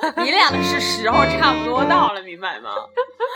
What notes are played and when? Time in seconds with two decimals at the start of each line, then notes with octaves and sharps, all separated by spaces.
0.17 D#4
0.48 F#2 D3 F3 F4
1.12 D#2 C#3 E3 E4
1.43 D#4
1.74 F#2 D3 F3 D4